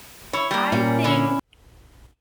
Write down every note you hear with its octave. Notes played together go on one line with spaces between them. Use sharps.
E4 C#5
G3 A#3
A#2 C#4
D3 C#4 E4